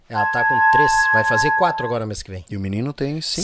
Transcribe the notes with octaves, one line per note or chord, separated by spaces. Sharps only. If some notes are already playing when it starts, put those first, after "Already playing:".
A5 C6 G#6